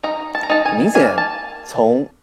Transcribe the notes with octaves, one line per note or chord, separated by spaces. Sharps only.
D#4 A#5
A5
A#5
D#4 A5
G#5
A#3 G#5
A5